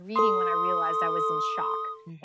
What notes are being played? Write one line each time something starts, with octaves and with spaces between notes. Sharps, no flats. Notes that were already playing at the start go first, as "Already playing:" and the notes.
A4 C6 D#6